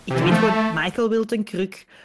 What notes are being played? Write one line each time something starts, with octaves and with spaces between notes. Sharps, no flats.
C3
E3
D3
F3
A3